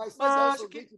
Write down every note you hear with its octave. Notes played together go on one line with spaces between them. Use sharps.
C#4